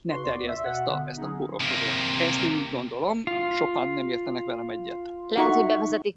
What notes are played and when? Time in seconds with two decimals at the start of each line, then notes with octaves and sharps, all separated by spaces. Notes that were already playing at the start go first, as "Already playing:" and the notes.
0.10 C#3 D#4 F#4 B4 C6
0.24 D#2 B3 D5
0.47 E5
0.64 B2 F#5
0.87 D3 B3
1.18 F#3 B3 C#4 D#4 G#4
1.61 C3 A#3
3.27 F4
5.37 D#4 F#4 A4 E5 F#5 C#6